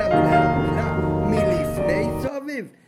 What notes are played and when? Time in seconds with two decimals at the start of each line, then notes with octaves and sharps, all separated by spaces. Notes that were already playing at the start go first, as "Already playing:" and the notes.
Already playing: F1 D#5
0.11 D#2 D#3 F#3 F5
0.32 F5
0.52 F1
0.95 D#2 D#3 F#3
1.36 D#2 D#5
1.77 D#3 F#3 D5